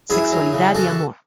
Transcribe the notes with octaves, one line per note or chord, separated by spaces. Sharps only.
F#2 E4 G#4
F#3
C#3
F#2 F#4 A4